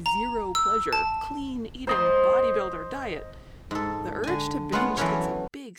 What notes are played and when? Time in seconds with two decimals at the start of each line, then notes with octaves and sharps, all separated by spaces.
0.06 A#5
0.55 E6
0.93 A5
1.87 C5 D#5 C6
3.71 G#2 A4
4.24 D3 G#5
4.72 G#3 B3 F4 C#5 F#5
4.97 E3 F#3 A3 B3 C#4 C#5